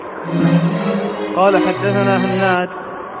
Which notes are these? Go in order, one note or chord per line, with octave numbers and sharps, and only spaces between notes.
E3 F3 C#4 C5 D#5
G3 G#3 A#4 C#5 E5
D#4 G#4
D#4 F#4 C5 F#5 B5 D#6
B2 G5 A#6
C#5 D5 G5 A#5 B5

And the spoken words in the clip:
نعم. قال حدثنا هناد.